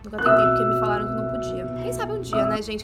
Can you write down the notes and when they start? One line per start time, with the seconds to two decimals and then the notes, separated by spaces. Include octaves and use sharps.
0.18 F#6
0.26 B2 E5 E6
0.61 B2
0.95 B2
1.29 B2
1.64 B2
1.98 B2
2.32 B2 E5 E6